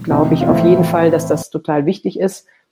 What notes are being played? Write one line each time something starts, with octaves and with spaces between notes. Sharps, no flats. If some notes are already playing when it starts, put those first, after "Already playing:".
C3 E3 A3 D#4
F4
A2 E3 A3 C4 E4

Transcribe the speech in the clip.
Glaube ich auf jeden Fall, dass das total wichtig ist.